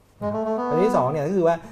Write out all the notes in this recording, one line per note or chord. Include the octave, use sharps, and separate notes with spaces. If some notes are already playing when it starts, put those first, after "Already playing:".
G#3
A3
A3
B3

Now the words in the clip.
นะครับประเด็นที่สองเนี่ยก็คือว่า